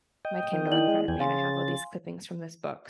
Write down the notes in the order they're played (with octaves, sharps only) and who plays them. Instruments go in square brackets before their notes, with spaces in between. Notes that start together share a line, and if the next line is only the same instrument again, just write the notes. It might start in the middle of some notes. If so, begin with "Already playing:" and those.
[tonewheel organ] D#5 G5
[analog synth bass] D#3
[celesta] E4 D5 F#7
[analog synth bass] G#3
[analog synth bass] E2 [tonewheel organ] G5 G#5
[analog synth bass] C#3 [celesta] F5 G#5 C6 [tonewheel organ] A6